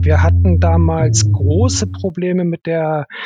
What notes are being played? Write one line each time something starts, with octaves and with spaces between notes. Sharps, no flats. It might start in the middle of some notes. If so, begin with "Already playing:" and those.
Already playing: F2
A#2
A2
G#2
G2
F#2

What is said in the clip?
Wir hatten damals große Probleme mit der,